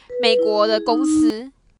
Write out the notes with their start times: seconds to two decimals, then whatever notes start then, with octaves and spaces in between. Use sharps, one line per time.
0.10 B4
0.39 E4
0.70 G#4
0.86 D#4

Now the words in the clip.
美国的公司，